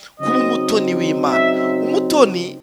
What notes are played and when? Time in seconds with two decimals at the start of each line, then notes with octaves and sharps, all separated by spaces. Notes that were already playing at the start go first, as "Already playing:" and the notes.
0.20 C#3 F#3 C4 D#4 D#5
1.32 E5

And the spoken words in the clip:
kuba umutoni w'imana. Umutoni